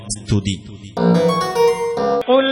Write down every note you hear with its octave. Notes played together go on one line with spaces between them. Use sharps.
A#1
E3
C#6
F#4
A#4
C6
C#2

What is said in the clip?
സ്തുതി قل